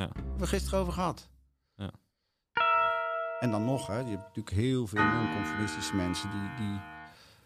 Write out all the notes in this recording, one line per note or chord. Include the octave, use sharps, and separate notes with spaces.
C2 C#3
A#4 E5
D#2 D#6 F#6 A#6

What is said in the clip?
Hebben we gisteren over gehad. Ja. Ja. En dan nog, hè, je hebt natuurlijk heel veel non-conformistische mensen die, die